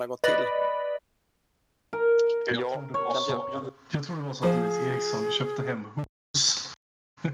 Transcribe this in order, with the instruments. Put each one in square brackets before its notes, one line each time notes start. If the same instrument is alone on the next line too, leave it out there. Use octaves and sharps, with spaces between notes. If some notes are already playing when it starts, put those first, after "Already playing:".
[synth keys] B4 D5 D#5 B5
[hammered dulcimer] A#4
C#5
[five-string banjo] F3 C5 [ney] G#4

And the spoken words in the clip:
ha gått till? Jag, Ja, tror, det var så, jag, jag tror det var så att Louise Eriksson köpte hem hus.